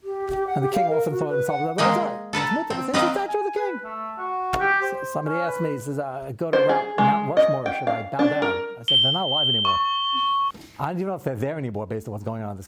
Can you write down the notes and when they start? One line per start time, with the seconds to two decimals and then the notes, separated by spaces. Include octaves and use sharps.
0.03 G4
0.29 G4
0.47 F#5
0.60 G4
0.74 F5
0.89 A#4
1.10 F#4
1.29 B4
1.47 F#5
1.78 G#3 A#3 G#4 D#5 G5
2.33 A4 B4 A5 A#5
2.70 C4
2.94 C4 B4 D#5 F5 G5 A#5
3.28 G#5
3.57 B4
3.84 A3
4.18 F#4
4.60 G4
4.82 C5
5.25 C#4
5.46 B4
6.53 C5
6.69 G#4
6.98 G#3
7.37 D#5
7.66 G5
7.87 F5
8.19 D4
8.42 A#4
8.88 G7
9.65 C#6